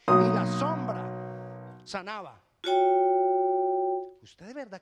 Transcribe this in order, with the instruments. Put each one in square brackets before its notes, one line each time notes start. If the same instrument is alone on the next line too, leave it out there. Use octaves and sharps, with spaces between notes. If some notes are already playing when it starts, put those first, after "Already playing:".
[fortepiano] B1 F#3 A#3 C6 D#6
[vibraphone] F4 F#4 C#5 G5